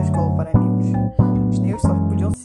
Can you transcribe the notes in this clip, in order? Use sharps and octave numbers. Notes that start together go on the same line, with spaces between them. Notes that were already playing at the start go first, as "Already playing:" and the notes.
Already playing: F#2 D3 F#3 A3
A2 F#3 B3 D4
A2 F#3 B3 D4
F#2 E3 G#3 C#4